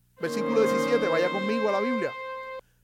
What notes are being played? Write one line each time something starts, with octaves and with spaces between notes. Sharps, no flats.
D#3 A#3 C#4 C5